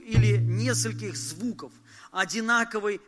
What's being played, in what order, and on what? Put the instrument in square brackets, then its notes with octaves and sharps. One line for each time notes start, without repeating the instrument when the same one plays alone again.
[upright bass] A#2 D4